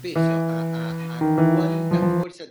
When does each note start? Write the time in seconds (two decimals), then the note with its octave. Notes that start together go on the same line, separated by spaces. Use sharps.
0.16 E3
1.21 D#3
1.38 E3
1.91 F3
2.02 F3